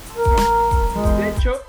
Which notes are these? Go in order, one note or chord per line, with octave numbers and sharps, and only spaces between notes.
A#4
G#3